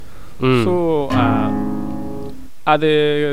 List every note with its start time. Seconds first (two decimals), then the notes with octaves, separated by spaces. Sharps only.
1.10 E2 G#2 C#3 C4 D4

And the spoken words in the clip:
so அது